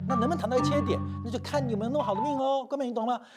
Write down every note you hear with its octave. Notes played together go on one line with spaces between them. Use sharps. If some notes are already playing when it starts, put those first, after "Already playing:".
Already playing: F#2 D3 F#3
D6
F#2 C#3 G3 D4 D6
C#6
C#6
C#3 E3 G3
B5
A5